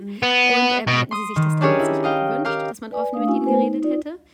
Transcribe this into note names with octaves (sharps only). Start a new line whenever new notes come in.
B3
B2
C6 D#6
D#3
C#4 D4 G4 G#4 A#4 C#5
E4
D#5 F5 G5
G4 A#4 F5
B4 D5 G#5
A3 D4 F5 D#6
C#4 E4 F#4 G#5
A3 B3 B4 C5 G#5
D#4
D#4 F4 D5